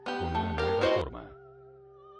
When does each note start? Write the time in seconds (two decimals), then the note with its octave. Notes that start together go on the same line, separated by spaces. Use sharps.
0.06 B3 G4
0.35 A3
0.58 G4 A#4
0.81 E4 F#4 C5 D5 D#5